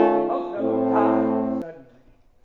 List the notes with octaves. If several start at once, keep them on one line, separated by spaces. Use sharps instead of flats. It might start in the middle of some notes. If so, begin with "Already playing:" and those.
Already playing: D#3 A3 C#4 F4
A2 A3 C4